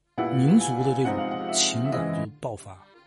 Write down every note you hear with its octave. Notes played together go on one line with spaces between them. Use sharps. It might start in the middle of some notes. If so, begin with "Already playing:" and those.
A#2 G3 B3 E4 F#5
G#5
C3 F3 G#3 C4 D#4 F#5
F5
F#5
E5
E5
C#3 E3 G#3 C4 E4 D#5